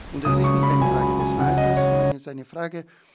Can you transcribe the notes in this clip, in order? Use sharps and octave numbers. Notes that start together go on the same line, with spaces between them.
C#2 C#3 F#3 D#6
C#6
B5
C#2 C#3 F#3 G#5
B5
G#5
C#2 C#3 F#3 F#5
D#5
C#5